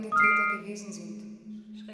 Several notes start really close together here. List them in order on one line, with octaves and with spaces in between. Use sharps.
D#6 F6 C7 D7